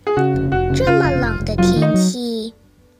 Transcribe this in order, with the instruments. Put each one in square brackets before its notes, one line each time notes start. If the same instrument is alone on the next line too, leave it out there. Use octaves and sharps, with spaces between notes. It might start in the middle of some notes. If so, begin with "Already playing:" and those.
[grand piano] G#4
[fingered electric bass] C#3 [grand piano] F#4
[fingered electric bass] F1
[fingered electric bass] F1 [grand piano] F#4
[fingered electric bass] C#3
[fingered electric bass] C#3 [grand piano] F4
[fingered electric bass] F1
F1
F1
[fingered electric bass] F#3 [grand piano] F4
[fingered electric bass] D#3
[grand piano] D#4
[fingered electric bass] F#3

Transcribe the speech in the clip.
：“这么冷的天气，